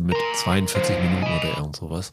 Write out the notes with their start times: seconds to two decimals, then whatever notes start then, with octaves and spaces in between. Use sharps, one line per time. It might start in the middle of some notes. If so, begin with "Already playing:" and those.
0.12 A#4 A#5 C6
0.75 B1 F2 C5
1.22 D#5 G#5 B5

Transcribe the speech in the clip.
mit 42 Minuten oder irgend sowas.